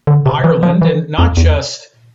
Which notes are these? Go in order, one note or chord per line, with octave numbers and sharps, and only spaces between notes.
D3
C3
E3
F3
E3
F2
E2